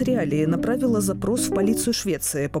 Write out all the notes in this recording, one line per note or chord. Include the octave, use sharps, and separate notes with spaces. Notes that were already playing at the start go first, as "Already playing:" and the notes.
Already playing: D2 C3 D#3 G3
D4
D#4
D4
C4
D4
C2 A#2 G3
C4 D#4
G4
D4 F#4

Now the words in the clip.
Реалии» направила запрос в полицию Швеции по